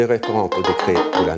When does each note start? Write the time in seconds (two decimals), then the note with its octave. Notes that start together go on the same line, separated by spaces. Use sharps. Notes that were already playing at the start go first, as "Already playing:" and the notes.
0.23 F4
0.52 C5
0.64 G#4 A#4
0.79 G#3
0.95 A3 D#4 A#4
1.13 C#4 A4 A#4